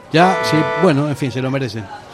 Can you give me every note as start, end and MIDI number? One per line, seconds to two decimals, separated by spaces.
0.20 0.85 69
0.20 0.85 71
0.20 0.85 76
0.20 0.85 86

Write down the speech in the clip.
Ya, sí, bueno, en fin, se lo merecen.